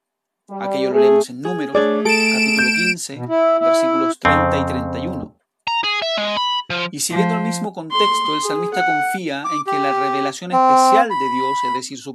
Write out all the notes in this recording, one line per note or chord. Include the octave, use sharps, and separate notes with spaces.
G3
A3 G#4
G#4
A3 D4 G#4 C#5 D5
A4 D7 E7
G6
B2
E4
E4
F2 C#3 C4
A#5
G#4
E5
G#3
B5
F3
F3
C6
G#4
F#5
D6
G4
C4
B5